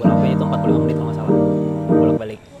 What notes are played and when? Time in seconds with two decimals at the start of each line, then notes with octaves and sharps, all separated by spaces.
0.04 G2 D#3 G3 A#3 D#4
0.66 G2 D#3 G3 A#3 D#4
1.28 G2 D#3 G3 A#3 D#4
1.89 G2 D#3 G3 A#3 D#4